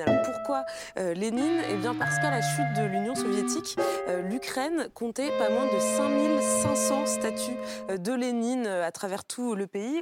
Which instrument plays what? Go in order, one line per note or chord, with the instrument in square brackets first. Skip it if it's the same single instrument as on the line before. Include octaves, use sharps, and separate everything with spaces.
[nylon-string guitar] E5
[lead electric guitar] D#4 F#5
[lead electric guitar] D3 [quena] F5 [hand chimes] G#6
[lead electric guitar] B3 [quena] G4
[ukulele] G4 G#4 C#5 F5
[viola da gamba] A3 C5 D#5